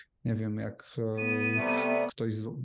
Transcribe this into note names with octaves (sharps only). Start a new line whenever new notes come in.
B3 D#7
C3 G3 A3